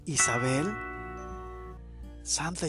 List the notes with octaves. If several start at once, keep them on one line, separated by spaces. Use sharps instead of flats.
F#4 E5